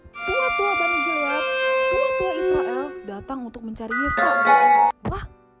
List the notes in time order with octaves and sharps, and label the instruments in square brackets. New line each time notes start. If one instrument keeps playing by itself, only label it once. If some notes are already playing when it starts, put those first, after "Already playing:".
[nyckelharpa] F5 D6
C5
F#4
[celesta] D#6 F#6 B6
[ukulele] C#5 F5 [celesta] C#6 F6 A6
[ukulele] B4 F#5 G#5 [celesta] B6
[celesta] A#5